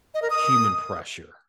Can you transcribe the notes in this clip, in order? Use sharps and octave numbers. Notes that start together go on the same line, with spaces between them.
D#5
A#4
D#6